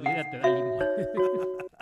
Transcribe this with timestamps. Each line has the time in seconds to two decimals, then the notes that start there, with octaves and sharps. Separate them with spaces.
0.06 D#4 F#5
0.44 F#4 C#5 E5
0.81 D#4 C#5
1.17 F#4 C#5